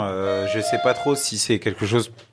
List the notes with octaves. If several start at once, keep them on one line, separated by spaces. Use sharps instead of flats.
D#5
F5